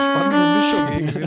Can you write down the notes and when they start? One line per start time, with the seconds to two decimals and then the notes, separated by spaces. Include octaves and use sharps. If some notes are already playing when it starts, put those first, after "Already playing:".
Already playing: C#4
0.32 D4